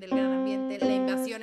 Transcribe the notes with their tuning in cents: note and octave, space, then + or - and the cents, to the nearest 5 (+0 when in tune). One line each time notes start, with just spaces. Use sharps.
C4 +10
C4 -20